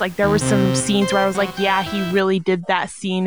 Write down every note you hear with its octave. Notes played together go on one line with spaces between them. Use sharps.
D#2
C3
C5
F#3
G5
E4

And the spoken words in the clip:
Like there were some scenes where I was like, yeah, he really did that scene